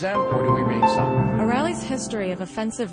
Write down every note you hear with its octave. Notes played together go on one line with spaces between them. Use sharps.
C4 C6
C3
C2 C6
A3
C4 A5
C3
C2
A3